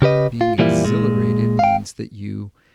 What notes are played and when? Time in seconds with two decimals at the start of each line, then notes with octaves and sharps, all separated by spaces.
0.02 C#3 G4 B4 D#5
0.41 F4
0.58 A#2 E3 F3 G3 A#3 E4
0.85 A#2 G#3
1.59 F5 G5